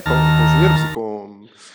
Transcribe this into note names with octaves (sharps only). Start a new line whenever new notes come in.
D#2 A5 A#5 F6